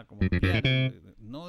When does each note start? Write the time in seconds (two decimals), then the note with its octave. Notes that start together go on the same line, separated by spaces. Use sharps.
0.21 F#2
0.32 F2
0.43 F#2
0.54 A2
0.64 C3